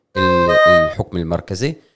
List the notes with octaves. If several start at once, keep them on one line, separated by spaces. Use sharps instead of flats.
C5
D#5